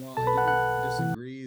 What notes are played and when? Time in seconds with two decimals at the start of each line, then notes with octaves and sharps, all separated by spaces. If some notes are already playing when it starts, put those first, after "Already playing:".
0.17 B1 B2 A4 A5
0.27 B4 B5
0.37 F#5 F#6
0.48 F#5 F#6
0.98 C3 E3